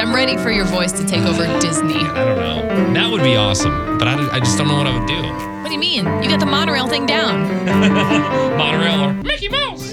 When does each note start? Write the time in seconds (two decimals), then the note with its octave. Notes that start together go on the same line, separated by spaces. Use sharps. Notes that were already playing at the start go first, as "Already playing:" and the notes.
Already playing: F#2 D#3
0.10 C4
0.31 F#3
0.52 G3
0.73 F#3
0.93 G3
1.13 A2 G3
1.33 A3
1.48 C4
1.55 D4
1.75 D#4
1.96 D4
2.16 C4
2.36 A#3
2.57 A3
2.70 G3
2.77 A2 F#3
3.18 C4
3.60 D4
3.87 D#4
4.15 D4
4.41 G2 D#3
5.97 G3
6.06 G2 D3 A3
6.26 G3
6.47 G3
6.67 A#3
6.88 A#3
7.08 A3
7.28 G3
7.50 F#3
7.69 G2 D3 G3
7.90 D4
8.11 D4
8.31 C4
8.51 A#3
8.72 G3
8.92 G3